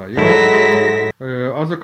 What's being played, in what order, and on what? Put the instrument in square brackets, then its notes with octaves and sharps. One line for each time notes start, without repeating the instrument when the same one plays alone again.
[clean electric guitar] G#2 E4 [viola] F#3 G#3 [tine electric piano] A4 [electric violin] A#6 B6